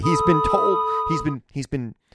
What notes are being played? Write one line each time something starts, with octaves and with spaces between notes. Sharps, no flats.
A4 B5 D#6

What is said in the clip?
He's been told he's been he's been